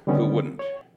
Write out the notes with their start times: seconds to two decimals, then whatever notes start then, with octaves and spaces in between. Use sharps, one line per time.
0.07 D3 D#3 G3 B3 C#4
0.59 C#5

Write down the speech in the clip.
Who wouldn't?